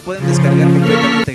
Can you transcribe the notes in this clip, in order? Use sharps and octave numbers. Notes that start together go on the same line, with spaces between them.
C#3 F3
A#3 A4 A#4 C#6 F6 B6